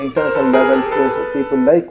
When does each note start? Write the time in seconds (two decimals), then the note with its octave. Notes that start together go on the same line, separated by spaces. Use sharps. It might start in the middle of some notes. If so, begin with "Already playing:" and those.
0.16 A#4 C5
0.35 A4 B4
0.53 G#4 A#4
0.73 G4 A4
0.91 A4 B4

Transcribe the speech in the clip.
international level, places people like